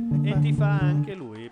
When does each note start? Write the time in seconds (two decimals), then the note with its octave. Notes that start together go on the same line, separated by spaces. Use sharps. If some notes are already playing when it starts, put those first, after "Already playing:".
Already playing: A#3
0.11 D3
0.35 D3
0.58 D3
0.81 D3